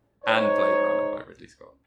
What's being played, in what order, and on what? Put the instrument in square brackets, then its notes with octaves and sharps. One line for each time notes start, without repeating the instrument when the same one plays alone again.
[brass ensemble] G#3 D#4 C5 C#5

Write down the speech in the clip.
and Blade Runner by Ridley Scott.